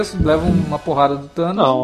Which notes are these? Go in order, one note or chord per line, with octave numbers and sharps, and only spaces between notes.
E2
F#2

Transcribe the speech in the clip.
leva uma porrada do Thanos não.